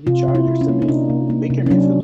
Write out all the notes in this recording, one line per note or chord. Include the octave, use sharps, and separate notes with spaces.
C3 F4
C3
E4
C3
C#4
A#3
D#4
C3 D4
C3
A#3
C3
C#4
F#3 D4